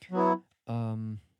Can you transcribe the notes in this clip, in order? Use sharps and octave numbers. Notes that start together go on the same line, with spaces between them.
F#3 B3 E4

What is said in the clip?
Ähm,